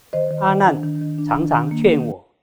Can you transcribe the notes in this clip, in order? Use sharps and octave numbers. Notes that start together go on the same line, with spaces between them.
D#3 C5 D#5
D#3
D#3
D4
D#3
D#3
D4
D#3
D#3
A#3
D#3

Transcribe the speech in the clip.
阿难常常劝我